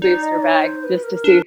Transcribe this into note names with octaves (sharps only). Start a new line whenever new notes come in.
D#4 D5
D#5
D5
C#5
C5
B4
A#4
D4